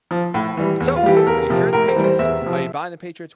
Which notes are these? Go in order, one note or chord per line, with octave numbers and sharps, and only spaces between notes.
F3
A2
E3 G3
E2
F4
E3 G3 G4
A4
E2 A#4
C3 F3
A2 A#4
C5
E3 G3
C5
E2 E5
C3 F3